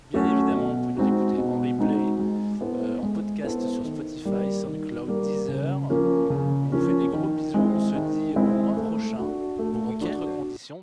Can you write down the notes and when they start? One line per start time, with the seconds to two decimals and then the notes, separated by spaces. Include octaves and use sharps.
0.14 F#3 A3 C#4 F#4
0.56 B2
0.96 G#3 C4 D#4 F#4
1.38 B2
1.79 G#3 C4 D#4 F#4
2.19 G#3
2.61 B3 E4 A4 C5
3.03 G#3
3.43 B3 E4 A4 C5
3.84 D#3
4.25 G3 A#3
4.66 D#3
5.08 G3 A#3
5.48 C#3
5.90 F3 A#3 C#4
6.30 C#3
6.72 F3 A#3 C#4
7.13 D#3
7.54 G#3 C4 E4
7.95 D#3
8.36 G#3 C4 E4
8.77 A3
9.19 D4 F#4
9.59 A3
10.01 D4 F#4